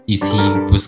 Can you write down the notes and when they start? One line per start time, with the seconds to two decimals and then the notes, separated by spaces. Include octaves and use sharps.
0.21 G2 D5
0.30 A4
0.38 G2 A#4
0.46 A4
0.55 G2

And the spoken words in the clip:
y si pues